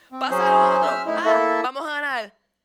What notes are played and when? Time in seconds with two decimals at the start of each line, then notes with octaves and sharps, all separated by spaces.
0.12 C4
0.30 F#3 C#4 G#4 C5
0.82 E5 E6 F6
1.06 A2 D#4 E4
1.25 A#3 E4 A4 E5